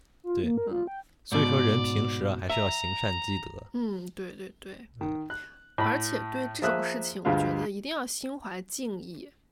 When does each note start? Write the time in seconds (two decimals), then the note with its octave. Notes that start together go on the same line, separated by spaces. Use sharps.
0.24 F4
0.44 A#3
0.58 A#4
0.71 F4
0.87 G5
1.32 G#2 B2 D5
2.50 E5 A#5
5.01 D#3
5.30 F#6
5.78 A2 B5
6.62 F3 A#3 G#4 E5 D#6 F#6
7.25 D2 G2 G#3 F4 F5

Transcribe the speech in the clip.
对，嗯，所以说，人平时啊还是要行善积德。嗯，对对对，嗯，而且对这种事情，我觉得一定要心怀敬意，